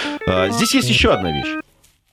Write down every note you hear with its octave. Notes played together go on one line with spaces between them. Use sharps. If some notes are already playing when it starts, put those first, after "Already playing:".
D4
A4
G4
A#3
E6
B2
D2
F#5
G5
D#4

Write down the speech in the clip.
А, здесь есть еще одна вещь.